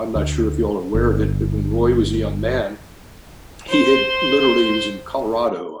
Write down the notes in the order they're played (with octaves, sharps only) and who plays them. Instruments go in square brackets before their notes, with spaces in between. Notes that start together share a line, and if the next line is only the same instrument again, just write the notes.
[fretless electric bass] D2
G1
[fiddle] C5 C6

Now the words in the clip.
I'm not sure if you all are aware of it, but when Roy was a young man, he had literally he was in Colorado.